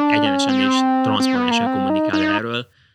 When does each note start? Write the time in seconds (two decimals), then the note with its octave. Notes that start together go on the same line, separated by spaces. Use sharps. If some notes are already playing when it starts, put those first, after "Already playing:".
Already playing: D4
0.26 C#4
0.49 C4
1.20 C4
1.35 B3
1.51 A#3
1.66 C4
1.90 D#4
2.13 D#4